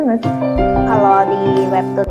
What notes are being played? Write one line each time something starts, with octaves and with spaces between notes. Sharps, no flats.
C3 F5
C4 D5
G3 F5
C3 G5
C3 A5
C4 G5
G3 A5
C3 A5